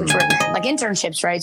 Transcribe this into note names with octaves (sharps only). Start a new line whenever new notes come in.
G#5
G#5
G#5
D#5